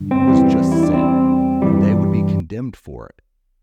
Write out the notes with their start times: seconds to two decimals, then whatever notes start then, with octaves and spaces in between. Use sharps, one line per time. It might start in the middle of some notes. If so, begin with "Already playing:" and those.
Already playing: G2 D3
0.11 C4
0.27 E2 E3 G3
0.72 E4
0.83 D4
0.94 C4
1.62 G2 E3 G3